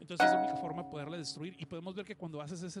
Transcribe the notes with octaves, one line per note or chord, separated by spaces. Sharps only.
C#3 D#4 F#5